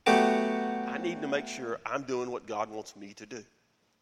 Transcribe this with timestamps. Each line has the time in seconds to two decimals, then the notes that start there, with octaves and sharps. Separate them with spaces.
0.06 F#3 A3 B3 F#4 G4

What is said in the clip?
I need to make sure I'm doing what God wants me to do.